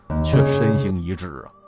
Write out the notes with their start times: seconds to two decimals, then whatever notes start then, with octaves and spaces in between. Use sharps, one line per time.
0.10 D#2
0.33 C#3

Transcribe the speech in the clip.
却身形一滞啊，